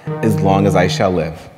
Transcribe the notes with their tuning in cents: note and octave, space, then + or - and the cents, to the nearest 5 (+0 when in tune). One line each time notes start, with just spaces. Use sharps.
D#3 -10